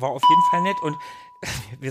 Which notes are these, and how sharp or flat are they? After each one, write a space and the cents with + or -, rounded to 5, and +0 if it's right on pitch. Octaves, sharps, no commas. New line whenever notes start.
B5 +0